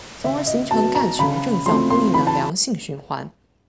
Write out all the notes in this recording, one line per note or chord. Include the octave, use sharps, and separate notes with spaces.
C#3 E5
D#5
F#3 B3 A5
A#5
C#3 B5
F3 A3 C4 C6
C6
E3 B5
A5